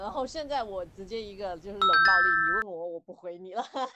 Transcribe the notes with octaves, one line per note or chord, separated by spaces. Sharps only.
E6
G6
A6